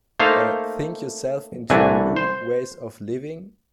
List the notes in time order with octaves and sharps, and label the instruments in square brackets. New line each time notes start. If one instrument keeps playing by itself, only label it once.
[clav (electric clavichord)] A3 A#3 D#4 C5 F5
C2 E3 A3 D4 G#5
C5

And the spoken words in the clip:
uh, think yourself into new ways of living,